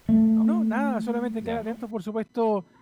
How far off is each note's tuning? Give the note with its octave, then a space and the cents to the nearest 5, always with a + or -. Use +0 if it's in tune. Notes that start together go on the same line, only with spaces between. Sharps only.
A3 +10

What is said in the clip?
No, nada, solamente quedar atentos, por supuesto,